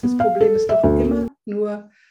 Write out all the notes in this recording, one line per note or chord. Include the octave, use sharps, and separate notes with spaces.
B3
F5
A4
E5
D2
A#3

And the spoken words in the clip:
Das Problem ist doch immer nur